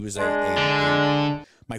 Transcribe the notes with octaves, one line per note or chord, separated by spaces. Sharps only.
G#3 D4
D3